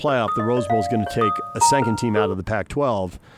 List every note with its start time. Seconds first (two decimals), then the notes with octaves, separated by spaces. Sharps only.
0.08 B4
0.28 D#6
0.39 D#5
0.57 D5
0.70 F5
1.06 C#5
1.21 D#6
1.61 A#5
1.82 B4
2.16 A4